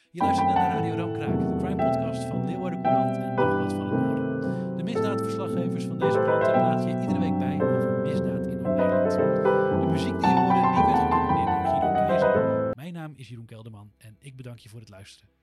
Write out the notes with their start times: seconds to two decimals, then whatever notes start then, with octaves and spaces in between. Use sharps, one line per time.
0.20 F#2 D#3 A3 C4 G5 B5
0.38 G5 B5
0.56 F#5 A5
0.73 A2 E3 A3
1.26 E2 C3 D#3 F#3 A3
1.79 B2 A3 C4 E5 G5
2.32 C3 F#3 B3
2.85 B2 G3 C4 E5 G5
3.37 G2 E3 G3 B3 G4 B4
3.90 C3 D#3 A3 C4
4.43 C3 F#3 C4
4.95 A2 G3 C4 A4
5.49 B2 F#3 A3 C4
6.02 A2 E3 A3 G4 B4
6.14 A4 C5
6.28 B4 D#5
6.41 C5 E5
6.54 B2 F#3 B3 E5 G5
7.07 G2 F#3 C4
7.60 B2 G3 C4 A4 C5
8.12 E2 C3 F#3
8.65 G2 F#3 C4 C5 E5
8.79 B4 D#5
8.91 C5 E5
9.05 A4 C5
9.18 C3 D#3 G3 C4 A4 C5
9.44 G4 B4
9.71 F#2 E3 A3 C4
10.23 B2 F#3 C4 F#5 A5
10.37 F#5 A5
10.50 G5 B5
10.63 A5 C6
10.76 E2 D#3 A3 C4 G5 B5
10.94 F#5 A5
11.11 A5 C6
11.29 F#2 E3 A3 C4 G5 B5
11.47 F#5 A5
11.65 E5 G5
11.82 F#2 D#3 G3 D#5 F#5
11.95 D#5 F#5
12.09 C5 E5
12.22 B4 D#5
12.34 A2 E3 A3 C4 A4 C5